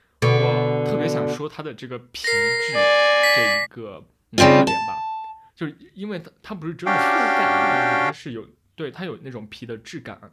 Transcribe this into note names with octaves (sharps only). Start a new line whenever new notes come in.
B2 D3
A#4 A#6 C7
D5 G#5
B6
C#3 G3 C4 D#4 F4
A5
C#4 D4 F#4 G4 F5 G5